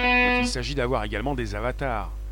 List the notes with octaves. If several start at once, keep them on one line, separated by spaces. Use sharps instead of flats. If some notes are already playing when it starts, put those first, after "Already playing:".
Already playing: B3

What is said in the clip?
Donc il s'agit d'avoir également des avatars.